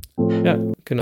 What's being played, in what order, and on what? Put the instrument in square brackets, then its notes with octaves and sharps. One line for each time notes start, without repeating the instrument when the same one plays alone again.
[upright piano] A2 F3 A3 C4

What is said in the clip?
Ja, genau.